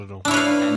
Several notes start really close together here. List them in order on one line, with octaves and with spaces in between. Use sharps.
D4 E4 C#5 B4 F5